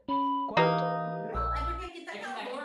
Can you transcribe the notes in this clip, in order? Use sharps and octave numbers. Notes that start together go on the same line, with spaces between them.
C#4 B5
E3 A#3 D#4 G4 B4 D#6
A#1 E6